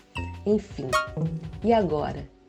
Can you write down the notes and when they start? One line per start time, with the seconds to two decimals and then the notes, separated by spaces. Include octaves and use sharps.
0.15 F2 A#5 E7
0.93 D#5 C#6 F6
1.17 D#3 E3